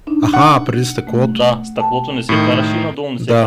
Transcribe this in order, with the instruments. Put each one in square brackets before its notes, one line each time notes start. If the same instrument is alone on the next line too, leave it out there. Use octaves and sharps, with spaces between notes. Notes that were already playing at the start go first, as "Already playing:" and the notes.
[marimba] D4 D#4
[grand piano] F#5
[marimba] A3
G5 A5
[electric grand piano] A2 D#3